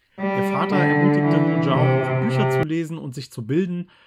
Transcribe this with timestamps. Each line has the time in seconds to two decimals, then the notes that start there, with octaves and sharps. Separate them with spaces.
0.20 G3
0.70 D3
1.21 E3
1.73 C3
2.24 C3